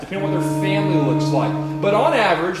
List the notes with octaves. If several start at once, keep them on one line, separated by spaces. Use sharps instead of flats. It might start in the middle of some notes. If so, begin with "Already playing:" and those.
D3 D#4